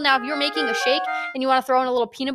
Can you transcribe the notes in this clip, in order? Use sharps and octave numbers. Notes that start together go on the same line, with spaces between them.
G#4
F5
G#4 A#4 G5
C#5 F#5
D#4 F5